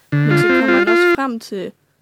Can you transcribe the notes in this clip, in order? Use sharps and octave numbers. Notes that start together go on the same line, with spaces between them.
D3
F4
C4
F4
F4